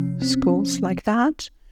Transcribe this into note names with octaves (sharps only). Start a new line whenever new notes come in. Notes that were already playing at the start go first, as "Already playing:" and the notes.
Already playing: C3 F3 C#4
C4